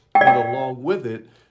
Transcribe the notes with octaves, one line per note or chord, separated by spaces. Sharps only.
G5
D5
G5